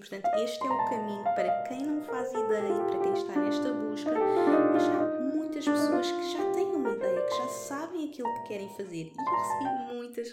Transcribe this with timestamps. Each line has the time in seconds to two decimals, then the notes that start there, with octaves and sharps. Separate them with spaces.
0.24 F5
0.33 D#5
0.61 C6
0.70 A#5
0.79 A5
1.26 F5
1.37 D#5
1.48 F5
2.08 A#4
2.19 C5
2.35 A4
2.50 A4
2.60 G4
2.69 F4
2.79 G4
3.00 G4
3.13 F4
3.36 D4
4.06 D#4
4.15 A4
4.21 G4
4.36 F4
4.47 D4
4.52 D#4
4.75 F4
4.99 D#4
5.67 D4
5.79 D#4
5.92 F4
6.38 G4
6.85 A#4
7.01 C5
7.16 D5
7.32 C6
8.25 A#5
9.18 A5
9.27 C6
9.34 A#5
9.50 A5
9.65 G5